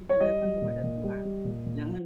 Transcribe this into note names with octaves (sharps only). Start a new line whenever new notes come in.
C#5
G3 D#5
G3
A#2
A#2
G3
G3
A#2
A#2